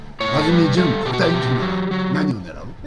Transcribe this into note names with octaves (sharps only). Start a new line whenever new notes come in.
A2 C#5
A4
G3 B4
G3 A4
B2 G4
F#4
G4
B2
F#3
F#3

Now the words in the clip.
安住淳国対委員長なら何を狙う？